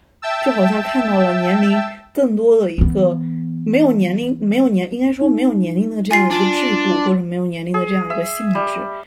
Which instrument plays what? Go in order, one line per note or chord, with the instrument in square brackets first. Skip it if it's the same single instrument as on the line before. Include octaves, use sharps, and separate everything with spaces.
[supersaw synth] E5 G5 A5 E6
[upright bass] E3 B3
[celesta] D#4
[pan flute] F4 [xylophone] G#5 C7
[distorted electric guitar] D4 [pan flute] F4
[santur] G#4
E5
G3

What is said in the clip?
就好像看到了年龄更多的一个。没有年龄，没有年，应该说没有年龄的这样的一个桎梏，或者没有年龄的这样一个性质，